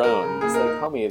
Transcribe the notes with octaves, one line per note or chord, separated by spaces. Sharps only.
F#3 A#4
C#3
A#3 G#4
A#4
D#4
A#4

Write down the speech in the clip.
own. It's like, homie,